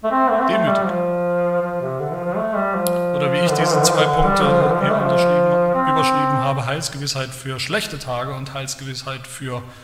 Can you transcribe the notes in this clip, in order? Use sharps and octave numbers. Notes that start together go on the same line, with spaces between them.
A3
C4
A3
C4
A3
G3
F3
F3
C3
D3
F3
F3
A3
G3
F3
D3
F3
D3
F3
D3
G3
F3
D3
F3
G3
A3
F3
C4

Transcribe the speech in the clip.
demütig. Oder wie ich diese zwei Punkte hier unterschrieben, überschrieben habe, Heilsgewissheit für schlechte Tage und Heilsgewissheit für